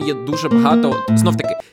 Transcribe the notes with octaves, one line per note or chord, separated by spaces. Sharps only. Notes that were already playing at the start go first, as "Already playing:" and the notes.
G4
C5
A#3
A#3
C5
A2
E5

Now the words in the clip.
є дуже багато. Знов таки,